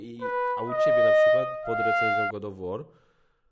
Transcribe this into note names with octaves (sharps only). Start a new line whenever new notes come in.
B4
D#5
F5